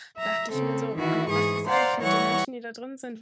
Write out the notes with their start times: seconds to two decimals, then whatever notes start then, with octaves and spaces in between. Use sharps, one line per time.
0.17 E5 A#5
0.50 C#3 C4 A4
0.94 D#3 E3 E4 F#4
1.30 G#2 E3 G#4 C#6 D#6
1.66 C5 D5 F5 F#5 A#5 C6
2.02 E3 G3 C#5 F#5 C#6 A#6